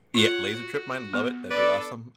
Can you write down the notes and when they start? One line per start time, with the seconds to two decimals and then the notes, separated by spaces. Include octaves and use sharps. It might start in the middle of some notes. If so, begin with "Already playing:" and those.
0.15 F4 C#5 F#5
0.56 F#4
1.14 B3
1.51 D4 A4 B4 D5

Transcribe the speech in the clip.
Yeah, laser trip mine, love it. That'd be awesome.